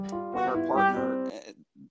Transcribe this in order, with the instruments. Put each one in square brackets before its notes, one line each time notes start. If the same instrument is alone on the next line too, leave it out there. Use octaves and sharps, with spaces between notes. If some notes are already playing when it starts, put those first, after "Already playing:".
Already playing: [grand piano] G3
F4
[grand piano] B3 [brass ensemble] F#4
[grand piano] E4
[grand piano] G3 [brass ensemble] G4
[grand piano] C4